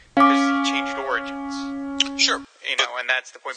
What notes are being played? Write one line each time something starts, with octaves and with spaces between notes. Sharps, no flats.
C#4 F5 D6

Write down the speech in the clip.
because he changed origins. Sure, you know, and that's the point.